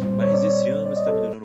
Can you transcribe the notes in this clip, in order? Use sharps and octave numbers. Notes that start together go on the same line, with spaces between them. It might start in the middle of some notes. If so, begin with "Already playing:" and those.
Already playing: A#2 G3 C4 C5
C#5
D5
C#5
D5
D#5
A4